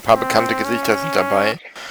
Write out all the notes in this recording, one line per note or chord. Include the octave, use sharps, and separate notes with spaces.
C4
C#4